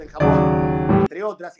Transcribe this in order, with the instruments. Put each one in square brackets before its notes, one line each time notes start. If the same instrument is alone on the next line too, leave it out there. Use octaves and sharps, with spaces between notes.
[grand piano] D#2 C#3 F#3 D5
A2 E3 G3